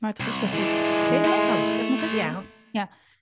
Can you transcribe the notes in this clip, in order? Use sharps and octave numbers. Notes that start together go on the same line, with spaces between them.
C2
E3 G#3 D4 E4
A3 C6